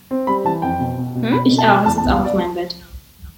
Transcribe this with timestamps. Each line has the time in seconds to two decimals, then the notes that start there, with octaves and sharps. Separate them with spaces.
0.11 C4
0.27 G3 B5
0.45 E3 A5
0.62 F2 G5
0.80 B2
0.98 B2
1.15 B2
1.32 B2 B5
1.50 B2
1.58 A5
1.67 B2
1.86 E2 A5
1.98 A5
2.03 B3
2.11 F5
2.24 D5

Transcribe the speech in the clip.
Hm? Ich auch, ich sitze auch auf meinem Bett.